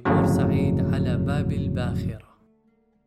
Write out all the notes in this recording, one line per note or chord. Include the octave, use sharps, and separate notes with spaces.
G1 F2 A2 C#3 F#3